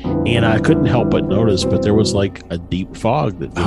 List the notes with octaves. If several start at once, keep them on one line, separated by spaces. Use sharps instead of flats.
F2 D3 G3 B3 E4
F2 D3 G3 B3 E4
F2 D3 G3 B3 E4
F2 D3 G3 B3 E4
E2 B2 G3 C4
E2 B2 G3 C4
E2 B2 G3 C4